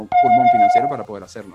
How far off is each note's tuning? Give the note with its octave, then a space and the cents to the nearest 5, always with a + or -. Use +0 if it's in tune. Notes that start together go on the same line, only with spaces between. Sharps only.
F5 +35